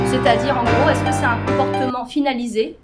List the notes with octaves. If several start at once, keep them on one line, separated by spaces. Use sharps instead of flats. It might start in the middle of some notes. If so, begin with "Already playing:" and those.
Already playing: C2 A#2 G3
D5
G1 G2 D#3 A#3 D4 F5
G5
A2 G3 D4 D5
G5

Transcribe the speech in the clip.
C'est-à-dire, en gros, est-ce que c'est un comportement finalisé?